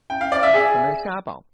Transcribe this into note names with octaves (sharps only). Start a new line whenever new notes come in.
G5
F5
D5
E5
G#4